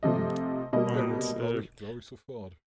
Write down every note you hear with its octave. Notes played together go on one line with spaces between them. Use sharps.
C3 F3 A3 D#5
B2 G3 A#3 D#5